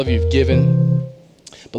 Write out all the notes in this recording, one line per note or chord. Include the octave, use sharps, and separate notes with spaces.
E2 A#4
C3 E3 C5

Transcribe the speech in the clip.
of you who've given. But